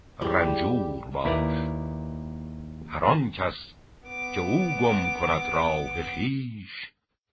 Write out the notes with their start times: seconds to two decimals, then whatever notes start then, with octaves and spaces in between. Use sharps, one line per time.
0.21 F2 G3 E4 G4 G#4 D5
1.25 D#2 E4 A#4 B4 D5 A#5
4.08 B3 D6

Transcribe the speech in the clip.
رنجور باش. هر آن کس که او گم کند راه خیش